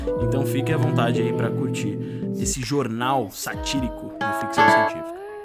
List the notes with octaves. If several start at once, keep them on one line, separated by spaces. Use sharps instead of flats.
B4
A#2
B2
E3
A4
G#3
C4
G3
C#4
C#4 D4 A4 C#5
E4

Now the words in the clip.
Então fique à vontade aí para curtir esse jornal satírico de ficção científica.